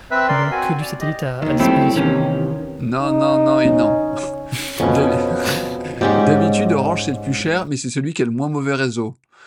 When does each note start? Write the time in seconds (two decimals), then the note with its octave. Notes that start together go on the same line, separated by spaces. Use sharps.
0.11 C4 B4 E5
0.28 A#4 D5 C6
0.51 C4 F#4 G#5
0.81 D5
1.00 G4 D#5
1.42 D#2 D#3
1.60 F#3 G3 A3 C4 E4
1.96 D#2 C3 D#3 E3 C#4
3.02 D#4
3.65 C#4
4.80 F2 B2 C#4
6.01 G#2 G#3 C#4 G4 D5 G5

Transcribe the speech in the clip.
n'ont que du satellite à, disposition? Non, non, non et non. D'habitude, Orange c'est le plus cher, mais c'est celui qui a le moins mauvais réseau.